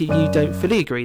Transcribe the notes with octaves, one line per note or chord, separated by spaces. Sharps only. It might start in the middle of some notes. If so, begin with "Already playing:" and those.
F#2 D5 F#6 D#7